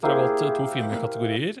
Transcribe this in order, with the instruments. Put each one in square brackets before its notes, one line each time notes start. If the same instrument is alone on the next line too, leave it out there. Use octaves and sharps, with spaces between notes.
[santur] A#3 E4 G4 C5 [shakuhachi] G#4